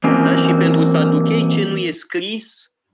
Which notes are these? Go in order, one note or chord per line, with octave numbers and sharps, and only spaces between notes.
E3 F#3 A#3 C4 C#4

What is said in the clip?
Da? Și pentru saduchei ce nu e scris